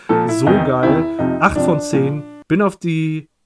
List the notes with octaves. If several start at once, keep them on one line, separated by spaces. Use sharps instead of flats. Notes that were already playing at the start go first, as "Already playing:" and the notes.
A#2 F3 A4
E4
E2 C3 D#3 D#4
E2 C3 D#3 E4
F2 C3 F3 D#4
F2 C3 F3 D4
A#2 F3